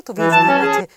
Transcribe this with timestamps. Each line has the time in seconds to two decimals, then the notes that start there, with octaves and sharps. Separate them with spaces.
0.18 E3
0.32 A5
0.48 C#4
0.62 G#4